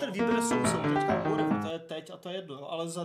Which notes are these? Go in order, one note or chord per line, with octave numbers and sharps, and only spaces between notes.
A#3
A#3
B2
A1
D3
G4
A1
D#3
D#3
G#2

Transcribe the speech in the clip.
ten výběr jsou, jsou teďka whatever, to je teď a to je jedno, ale za